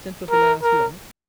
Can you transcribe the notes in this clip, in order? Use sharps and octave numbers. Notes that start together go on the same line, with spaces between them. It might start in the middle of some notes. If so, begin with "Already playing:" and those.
A#4
A#4